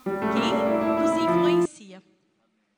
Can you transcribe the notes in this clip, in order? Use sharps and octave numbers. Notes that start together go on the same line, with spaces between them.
G3
A3
A#3
D4
E4
E4
E4
E4
F3